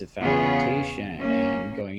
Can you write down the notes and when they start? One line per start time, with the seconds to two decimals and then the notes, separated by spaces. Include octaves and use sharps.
0.21 E2 C#3 B3 F4 G#4 C#5
1.18 A#3 C#4